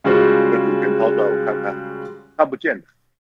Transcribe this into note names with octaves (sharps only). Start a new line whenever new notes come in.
C#3 G3 G#3 F4 F#4 C5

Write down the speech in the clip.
的主权掏出来，我看看，看不见的，